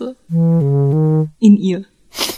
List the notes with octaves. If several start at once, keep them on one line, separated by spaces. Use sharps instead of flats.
E3
C#3
D#3